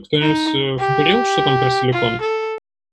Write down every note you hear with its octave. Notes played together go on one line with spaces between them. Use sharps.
D#4
G4
F4
A4